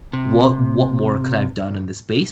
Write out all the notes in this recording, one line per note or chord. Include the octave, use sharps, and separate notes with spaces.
C3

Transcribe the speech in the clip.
what what more could I have done in this space?